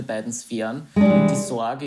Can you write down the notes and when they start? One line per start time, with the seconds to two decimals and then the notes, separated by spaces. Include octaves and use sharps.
0.96 G#3
1.01 D4
1.05 G3
1.10 E3